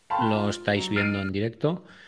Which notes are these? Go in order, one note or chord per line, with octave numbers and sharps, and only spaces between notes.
F5 G5 A5 B5 C6
F4
F#3
F6 A6 C7 D7 D#7